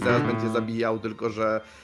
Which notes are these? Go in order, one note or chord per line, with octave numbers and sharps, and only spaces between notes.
G2
B2
D3
A2